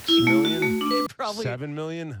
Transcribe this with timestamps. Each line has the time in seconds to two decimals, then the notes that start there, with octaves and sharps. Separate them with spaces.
0.08 E4
0.27 A3
0.45 F#4
0.62 A3
0.81 D4
0.91 B4